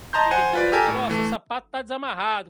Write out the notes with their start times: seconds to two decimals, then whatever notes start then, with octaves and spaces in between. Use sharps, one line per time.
0.13 D#5 A5 A#5 C6 G6
0.31 C5 F#5 G#5
0.53 F4 B4 D5
0.72 G4 A4 A#4 G#5
0.88 A2
1.09 E3 A3